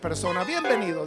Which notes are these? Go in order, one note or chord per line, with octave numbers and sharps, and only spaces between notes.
G1
B4 G#5 B5 C6
A5 D#6 G#6
G4 B4 C5 F5 F#5 G#5
C5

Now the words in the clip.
persona. Bienvenido,